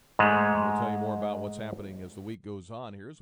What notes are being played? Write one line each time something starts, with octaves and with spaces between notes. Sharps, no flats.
G#2 G#3 A3